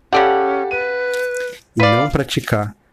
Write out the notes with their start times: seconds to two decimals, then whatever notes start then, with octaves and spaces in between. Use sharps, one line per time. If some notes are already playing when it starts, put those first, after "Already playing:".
0.13 C#3 C#4 G4 A4 D5 F#5
0.71 B4 D#7
1.80 B4 D5 F5